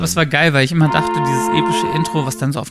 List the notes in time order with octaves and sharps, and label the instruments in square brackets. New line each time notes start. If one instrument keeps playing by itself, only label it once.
[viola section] A3 F4 [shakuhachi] A#5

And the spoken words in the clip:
Aber es war geil, weil ich immer dachte, dieses epische Intro, was dann so auf